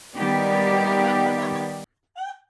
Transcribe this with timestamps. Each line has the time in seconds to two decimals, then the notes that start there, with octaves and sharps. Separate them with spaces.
0.16 D#3 G3 B3 G4 D5